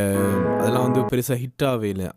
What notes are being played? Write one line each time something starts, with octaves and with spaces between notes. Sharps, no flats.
A2
B3
G#3
A2
A2
G#3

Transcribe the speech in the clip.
அதெல்லாம் வந்து பெருசாக ஹிட்டாகவே இல்லை.